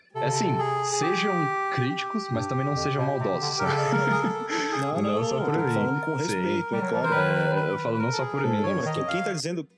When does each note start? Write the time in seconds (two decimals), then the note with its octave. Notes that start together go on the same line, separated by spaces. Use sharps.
0.15 C3 A4
0.22 C#3
0.31 C3
0.59 G#4
0.92 G#4
1.02 G4
1.89 G4
2.32 G2
2.76 F2
2.98 B2
3.20 C3
3.42 D3
3.59 A#4
3.63 C#3 A4
3.92 A#4
4.11 G#4
4.20 A4
4.50 A4
4.72 G#4
4.94 G#4
5.16 A4
5.38 D3 A#4
5.47 A4
5.56 A#4
6.72 G3
6.81 F#3
6.92 F3
7.01 E3 C5
7.11 D#3 B4
7.55 B4
7.94 B4
7.99 A#4
8.12 A4
8.20 G#4
8.36 A#4
8.43 A4
8.63 C#5
8.85 D#3 D#5
9.08 F5